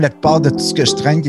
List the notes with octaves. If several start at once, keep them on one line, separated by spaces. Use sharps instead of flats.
E3 G#3 C4 E4
F#4
G4